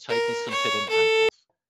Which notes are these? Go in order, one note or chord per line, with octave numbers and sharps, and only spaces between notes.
A#4
C#5
A4